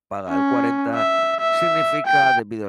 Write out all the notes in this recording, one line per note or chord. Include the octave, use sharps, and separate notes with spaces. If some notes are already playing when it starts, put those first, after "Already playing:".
C#4
E5
E5
G5